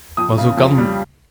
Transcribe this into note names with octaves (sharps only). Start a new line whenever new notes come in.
F2 D#6
C#3
F2
G3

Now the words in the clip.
Maar zo kan